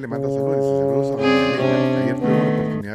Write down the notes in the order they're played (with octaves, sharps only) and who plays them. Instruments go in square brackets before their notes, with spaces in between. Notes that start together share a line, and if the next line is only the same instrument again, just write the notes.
[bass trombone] C#3
[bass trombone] C#3 [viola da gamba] C4 G#4 D5
[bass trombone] C3 [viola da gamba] C#4 D4
[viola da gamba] D#3 A3 [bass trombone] B3